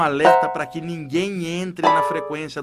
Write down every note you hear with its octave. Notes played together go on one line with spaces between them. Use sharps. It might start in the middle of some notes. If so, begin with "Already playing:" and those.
C5 E5 F#5 A#5
G#4 A4 D5 B5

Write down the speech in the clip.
alerta para que ninguém entre na frequência